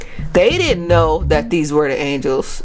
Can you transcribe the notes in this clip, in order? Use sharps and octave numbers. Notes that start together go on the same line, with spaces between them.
D#3
E4
G#2
F3
G#1
A1
C#2
A#3